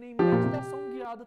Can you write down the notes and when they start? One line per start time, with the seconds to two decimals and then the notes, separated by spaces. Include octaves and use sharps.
0.19 F3 G4
0.32 A#2
0.43 C3